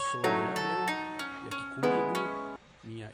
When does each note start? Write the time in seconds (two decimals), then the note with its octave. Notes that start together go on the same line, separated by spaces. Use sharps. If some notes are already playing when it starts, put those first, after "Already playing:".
Already playing: C#5
0.24 F#3 A3 D#4
0.56 A4
0.88 D#4
1.19 C#4
1.51 C#4
1.83 G#3 B3 E4
2.15 C#4